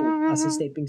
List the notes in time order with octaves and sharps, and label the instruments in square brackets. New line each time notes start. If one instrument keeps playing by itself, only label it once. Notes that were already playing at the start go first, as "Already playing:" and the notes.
Already playing: [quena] D#4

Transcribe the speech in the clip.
op, as 'n stepping